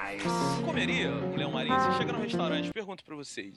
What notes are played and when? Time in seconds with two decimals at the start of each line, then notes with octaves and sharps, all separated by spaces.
0.25 F3 A#3
0.41 C#3
0.57 A#3
0.73 E2
0.89 F3
1.05 C#3
1.21 F#3
1.37 D#3
1.53 A#3
1.69 G2 C4
1.85 F#3
2.01 D#3
2.17 A#3
2.33 F3
2.49 D4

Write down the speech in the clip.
Comeria um leão marinho? Você chega no restaurante, pergunta pra vocês.